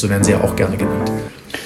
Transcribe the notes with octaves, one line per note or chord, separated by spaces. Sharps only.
A1 F2 A2 A3
G2 D3 A3 D4 G4 C5
A2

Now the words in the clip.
So werden sie ja auch gerne genannt.